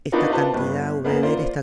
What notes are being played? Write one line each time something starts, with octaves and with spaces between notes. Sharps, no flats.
B3 D4 D#4 F4 F#4 B4
F4 G4 B4 C5 A5
G1
F#2 A#3 B3
F4 C5 D5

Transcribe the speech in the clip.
esta cantidad o beber esta